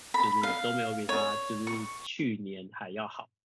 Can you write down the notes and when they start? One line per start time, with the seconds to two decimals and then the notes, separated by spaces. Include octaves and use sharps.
0.14 B5
0.43 F5
1.09 C#5
1.67 C#6